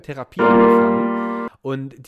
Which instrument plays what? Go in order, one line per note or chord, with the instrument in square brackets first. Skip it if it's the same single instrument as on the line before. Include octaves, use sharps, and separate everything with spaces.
[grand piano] G3 A#3 F4 A#4